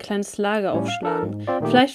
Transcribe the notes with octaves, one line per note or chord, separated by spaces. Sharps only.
A2 G3 C#4
F5
D4 A4 A#4
G#2
C4 F4 D5
A#2 D#3 A3 G4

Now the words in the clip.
kleines Lager aufschlagen. Vielleicht